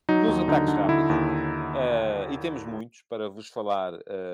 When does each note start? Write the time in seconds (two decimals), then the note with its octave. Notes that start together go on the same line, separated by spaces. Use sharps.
0.09 F#3 D#4
0.28 D#2
0.48 D3 D#4
0.68 D3
0.89 D3 E4
1.10 D#2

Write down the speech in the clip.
nos ataques rápidos. e temos muitos para vos falar